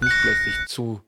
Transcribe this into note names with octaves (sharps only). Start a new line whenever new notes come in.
F#6 A#6 C#7